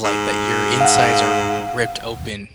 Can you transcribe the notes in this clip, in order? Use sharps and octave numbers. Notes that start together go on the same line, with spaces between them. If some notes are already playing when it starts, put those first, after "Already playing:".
G#2
F5 F#5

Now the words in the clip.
like? That your insides are ripped open